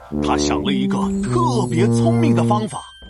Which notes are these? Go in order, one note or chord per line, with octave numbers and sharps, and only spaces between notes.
D2
G3
B2
A#2